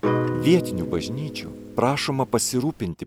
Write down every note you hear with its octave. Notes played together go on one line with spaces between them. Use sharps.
G#2 B2 B4 D#5